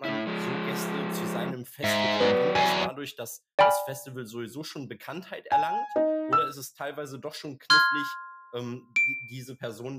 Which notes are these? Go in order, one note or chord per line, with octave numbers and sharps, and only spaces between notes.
A2 E4
F3 G#3
G#2 E5
F#3 B3 D5
E2 G#5
D5 G5 G#5 B5 F6
G#5
D#4
E6
C6 F6 G#6
D7